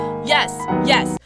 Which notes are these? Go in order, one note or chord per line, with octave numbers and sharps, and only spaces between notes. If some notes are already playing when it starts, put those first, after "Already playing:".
Already playing: G#2 D#3 A#3 G#5 B5
F#5 A#5
B5
D#2 D#3 F#3 B3 F#5 A#5